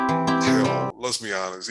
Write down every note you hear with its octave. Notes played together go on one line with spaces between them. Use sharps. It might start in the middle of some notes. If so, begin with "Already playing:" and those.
Already playing: C4 E4 G4
E3
C4 E4 G4
C3
G3 C4